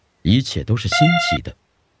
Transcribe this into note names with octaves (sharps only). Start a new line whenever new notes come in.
F5